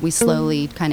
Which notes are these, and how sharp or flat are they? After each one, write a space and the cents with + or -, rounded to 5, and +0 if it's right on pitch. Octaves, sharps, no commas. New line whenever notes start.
A#3 +0 A#4 +0